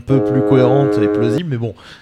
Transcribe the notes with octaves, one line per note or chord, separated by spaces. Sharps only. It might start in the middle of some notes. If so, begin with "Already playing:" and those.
G#2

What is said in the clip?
peu plus cohérente et plausible, mais bon.